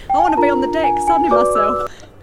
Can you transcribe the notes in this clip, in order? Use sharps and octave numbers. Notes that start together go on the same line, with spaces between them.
G5
G#5
A5
D4 F4 A#4 A#5
G#5
G#5
F#4 B4 D5 D6
E6